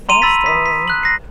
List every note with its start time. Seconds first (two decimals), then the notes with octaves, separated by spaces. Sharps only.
0.09 A#5 C6 D#7 F7
0.22 B5 E6 A6 B6
0.46 D#6 B6
0.66 B6
0.88 F#6 F#7
1.03 A#6 C7